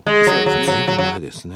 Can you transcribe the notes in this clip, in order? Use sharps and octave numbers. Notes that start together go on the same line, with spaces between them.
G#3
F#3
F#3
F#3
F#3
F#3